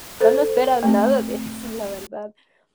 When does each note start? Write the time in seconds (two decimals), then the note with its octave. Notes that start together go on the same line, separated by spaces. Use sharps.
0.20 A4 C5
0.83 A3 C4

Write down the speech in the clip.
O sea, no esperas nada de eso, la verdad.